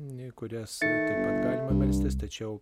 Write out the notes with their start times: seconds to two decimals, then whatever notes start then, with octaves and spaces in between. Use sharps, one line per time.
0.82 D#3 A3 A6 C#7
1.15 G1
1.70 C2 G2